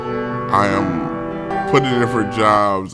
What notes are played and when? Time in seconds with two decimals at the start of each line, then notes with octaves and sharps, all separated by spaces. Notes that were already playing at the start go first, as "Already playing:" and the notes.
Already playing: B2 A4
0.09 G3
0.30 B2
0.49 B2
0.69 E3
0.90 E3
1.10 G3
1.31 G3
1.50 G3 G4
1.71 G3
1.90 B2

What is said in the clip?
I am putting in for jobs.